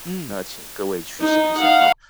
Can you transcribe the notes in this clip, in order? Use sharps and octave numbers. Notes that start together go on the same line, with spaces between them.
D#4
F5 F#5